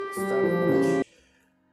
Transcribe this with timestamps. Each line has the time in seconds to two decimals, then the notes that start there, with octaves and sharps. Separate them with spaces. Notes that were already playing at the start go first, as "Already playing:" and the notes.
Already playing: G4
0.17 G3
0.43 F3
0.62 E3
0.69 C#3